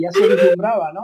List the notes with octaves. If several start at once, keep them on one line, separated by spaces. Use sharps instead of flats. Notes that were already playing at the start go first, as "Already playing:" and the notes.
G4
A4
B4
C5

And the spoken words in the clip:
ya se vislumbraba, ¿no?